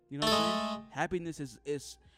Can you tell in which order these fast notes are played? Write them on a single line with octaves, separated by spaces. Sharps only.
A3 A4 G#3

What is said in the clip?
You know what I'm saying? Happiness is is